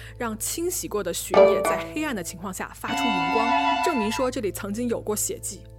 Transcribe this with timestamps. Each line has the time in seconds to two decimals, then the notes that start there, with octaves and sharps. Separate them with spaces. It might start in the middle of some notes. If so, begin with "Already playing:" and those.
1.34 G3 A3 D5
1.65 E3
2.89 C4 C#4 F5 F#5 A5 B5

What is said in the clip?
让清洗过的血液在黑暗的情况下发出荧光，证明说这里曾经有过血迹。